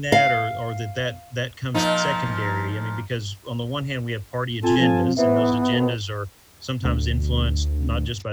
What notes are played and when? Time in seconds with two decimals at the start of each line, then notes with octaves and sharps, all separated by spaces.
0.12 F5
1.74 A#2 F3 D#4
4.63 C4 F4 A4 G#5 A5
4.79 F3
5.17 G#2 E3 B3 E5
5.71 F2 B2 D#3
6.85 D2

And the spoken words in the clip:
that or or that that that comes secondary? I mean because on the one hand we have party agendas and those agendas are sometimes influenced not just by